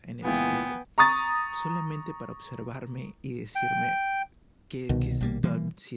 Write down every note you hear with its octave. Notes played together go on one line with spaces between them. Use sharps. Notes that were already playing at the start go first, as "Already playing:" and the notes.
C#2 A#2 E3 B3 G5 G#5
A#5 C#6 D#6 A6
G5
C2 B2 D#3
A#1 G3 A#3
E3 G3 A#3